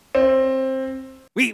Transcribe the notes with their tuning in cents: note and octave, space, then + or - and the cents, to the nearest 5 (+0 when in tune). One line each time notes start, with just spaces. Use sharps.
C4 +15